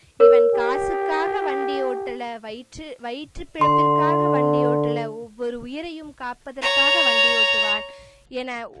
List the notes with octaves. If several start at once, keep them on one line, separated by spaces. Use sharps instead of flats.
A#4 C#5
G4
D3 C6
C#5 A#5